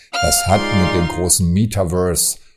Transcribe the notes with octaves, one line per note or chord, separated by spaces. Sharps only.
F5 F6
G#3 D#4 F4 D5 F5 C6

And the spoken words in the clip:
das hat mit dem großen Metaverse